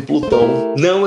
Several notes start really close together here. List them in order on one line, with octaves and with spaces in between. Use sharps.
C5 A3 A#4 G4 E4